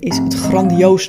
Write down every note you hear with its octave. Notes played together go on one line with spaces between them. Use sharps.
G#2 F3 A3 C4
A2 E3 G#3 C4 D#5
F#5
F5
G3